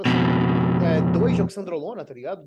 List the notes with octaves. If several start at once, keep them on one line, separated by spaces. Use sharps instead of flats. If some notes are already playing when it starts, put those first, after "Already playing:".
F2 B2